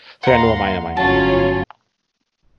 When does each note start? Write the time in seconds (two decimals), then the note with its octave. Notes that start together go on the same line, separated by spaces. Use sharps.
0.23 D#2 F5 F#5 A#5 C6
0.97 G1 F#3 C#4 F4 A5